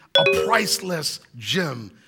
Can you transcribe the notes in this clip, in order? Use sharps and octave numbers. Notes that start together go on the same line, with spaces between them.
C#5
G4
A#4